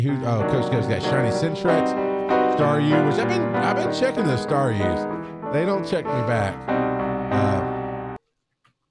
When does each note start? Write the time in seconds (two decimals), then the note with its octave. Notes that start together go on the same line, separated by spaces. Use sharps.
0.09 C3
0.39 D#3 F#3 A#3 D4
0.71 C3
1.03 D#3 F#3 A#3 D4
1.34 G3
1.65 C4 D#4 F#4 B4
1.97 G3
2.29 C4 D#4 F#4 B4
2.60 A#2
2.90 G3 B3 D4 F4
3.22 A#2
3.53 G3 B3 D4 F4
3.85 D#3
4.17 G#3 B3 D#4
4.48 D#3
4.80 G#3 B3 D#4
5.10 E3
5.42 A3 D4
5.74 E3
6.05 A3 D4
6.36 C2
6.68 B2 G3 C4 D#4
6.99 C2
7.31 B2 G3 C4 D#4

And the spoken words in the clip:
Who? Oh, Coach Kev's got shiny Sentret, Star U, which I've been I've been checking those Staryu's. They don't check me back. Uh,